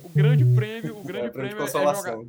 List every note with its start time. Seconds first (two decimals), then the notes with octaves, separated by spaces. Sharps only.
0.15 D3
0.39 B2